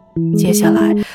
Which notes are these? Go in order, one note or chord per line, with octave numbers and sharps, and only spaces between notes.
E3
G#3
G#3
E4
G#3